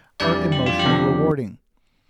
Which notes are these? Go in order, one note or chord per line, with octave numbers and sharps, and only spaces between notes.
F2 E3 G3 D4 D5
G4
F4
G4
F2 D3 F3 B3 D4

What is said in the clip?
are emotionally rewarding.